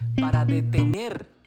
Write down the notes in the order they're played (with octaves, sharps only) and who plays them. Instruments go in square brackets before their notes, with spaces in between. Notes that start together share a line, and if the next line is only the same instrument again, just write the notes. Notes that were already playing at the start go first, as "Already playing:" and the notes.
Already playing: [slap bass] A#2
C4
A#2
C#4
A#2 D4